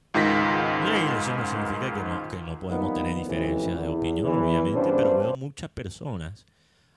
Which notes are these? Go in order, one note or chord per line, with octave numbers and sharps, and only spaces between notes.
C#2 G#2 D#3 F4 A#6 B6
D#3 F3 G3 A#3 B3 D#4
A1 F2 A2 C3 E3 F3
E2
E2 E3
G2 B3 C#4 D4 C5